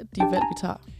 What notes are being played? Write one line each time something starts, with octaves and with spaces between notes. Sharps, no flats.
D4 G4 G5 A5
A5
G#5 A#5